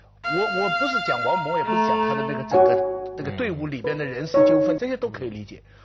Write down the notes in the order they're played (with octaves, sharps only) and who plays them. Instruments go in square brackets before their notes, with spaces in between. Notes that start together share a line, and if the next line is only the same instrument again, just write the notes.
[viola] F5
[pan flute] A#5
[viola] A3
[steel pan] F#4 C#5 F#5 G#5
B4
D#4 C#5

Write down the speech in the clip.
我我不是讲王蒙，也不是讲他的那个整个那个队伍里边的人事纠纷，这些都可以理解。